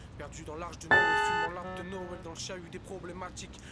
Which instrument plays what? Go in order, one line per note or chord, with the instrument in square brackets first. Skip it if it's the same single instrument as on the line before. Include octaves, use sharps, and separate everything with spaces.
[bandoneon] G#4 A5 F#6 [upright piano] A6
[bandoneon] F#3
F#3